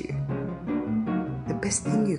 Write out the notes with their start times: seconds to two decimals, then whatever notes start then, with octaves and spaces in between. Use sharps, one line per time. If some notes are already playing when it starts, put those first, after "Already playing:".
0.09 C#2
0.29 C3 F3 G#3 C#4
0.49 F3
0.67 A#3 D4 F#4 B4
0.87 A2
1.06 F#3 A#3 D#4 F#4
1.27 C2
1.46 A#2 G3
1.66 F2
1.85 D3 F#3 A#3 C#4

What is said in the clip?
you the best thing you